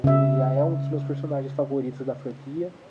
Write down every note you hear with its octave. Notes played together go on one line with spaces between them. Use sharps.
C#3 E5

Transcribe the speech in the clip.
Ele já é um dos meus personagens favoritos da franquia.